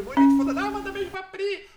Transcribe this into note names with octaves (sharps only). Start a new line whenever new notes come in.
C#4